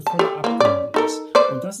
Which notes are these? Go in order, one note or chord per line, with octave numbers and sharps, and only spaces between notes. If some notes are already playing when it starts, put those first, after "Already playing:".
A5
G4 A4
E3 A#3
C#4 D5
D#4 A4 A#4
B4 C5 D5